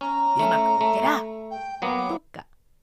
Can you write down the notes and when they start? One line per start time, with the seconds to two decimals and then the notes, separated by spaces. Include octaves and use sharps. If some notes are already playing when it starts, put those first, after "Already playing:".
0.01 C#4 A#5
0.39 A3 C#4
0.81 A3
1.50 G5
1.82 F#3 A#3 B3 D6